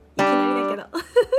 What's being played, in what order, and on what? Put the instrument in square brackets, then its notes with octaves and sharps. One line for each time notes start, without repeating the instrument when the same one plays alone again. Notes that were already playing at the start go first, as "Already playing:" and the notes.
[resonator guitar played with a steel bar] G3 D4